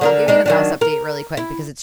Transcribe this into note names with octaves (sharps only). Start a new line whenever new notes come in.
D3 D4 A#4
G#3 D4 D#4
D#3 F#3 D4
A#4
E4